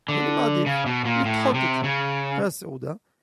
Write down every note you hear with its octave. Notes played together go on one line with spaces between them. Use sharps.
D3
C#3
B2
A#2
A2
C3
C#3